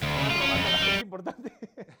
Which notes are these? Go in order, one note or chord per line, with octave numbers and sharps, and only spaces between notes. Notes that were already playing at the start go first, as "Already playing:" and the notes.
D2
C#3
F4
C#4
F2
D#4
G3